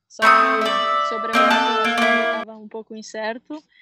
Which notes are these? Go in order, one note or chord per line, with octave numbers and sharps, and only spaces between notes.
A3 C4 B5 D#6
D5 E5
A#3 C4 D#5
A4 F#6
A#3
A#3 E4